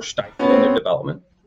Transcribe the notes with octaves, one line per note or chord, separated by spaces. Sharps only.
B3 C#4
C4
C4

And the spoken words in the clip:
stifling their development?